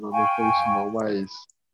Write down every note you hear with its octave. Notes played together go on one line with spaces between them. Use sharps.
F5 G5 G#5 C#6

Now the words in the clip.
não, não foi isso não, mas